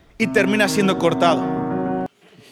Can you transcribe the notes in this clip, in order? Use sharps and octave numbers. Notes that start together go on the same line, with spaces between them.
C3
C3
C3
D#3
F#3
C3
C3
F#3
D#3
C3
F#3
F#3